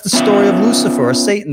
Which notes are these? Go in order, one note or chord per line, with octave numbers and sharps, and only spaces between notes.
B3 C#4 F4 E5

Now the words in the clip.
the story of Lucifer or Satan,